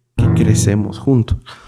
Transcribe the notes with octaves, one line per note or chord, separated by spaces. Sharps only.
F#2 A#2 E3